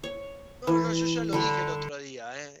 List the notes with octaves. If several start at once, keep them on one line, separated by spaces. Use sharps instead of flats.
C#5
E3
D3 G3